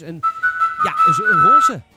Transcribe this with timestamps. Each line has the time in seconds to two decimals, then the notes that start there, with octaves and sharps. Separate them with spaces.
0.23 E6
0.43 F#6
0.60 E6
0.80 D#6
0.98 E6
1.25 F#6
1.34 E6